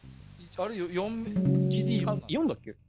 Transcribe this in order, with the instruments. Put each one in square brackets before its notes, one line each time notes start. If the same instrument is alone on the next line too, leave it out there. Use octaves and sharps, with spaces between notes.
[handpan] G#3
F#3
C#3
F#3